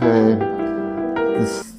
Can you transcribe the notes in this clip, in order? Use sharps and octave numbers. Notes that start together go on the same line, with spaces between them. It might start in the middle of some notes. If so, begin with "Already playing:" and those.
B3 E4
G4
G2
G4
G2
E4
G3
E4
B3
A#4
G3
G4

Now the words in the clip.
äh, das,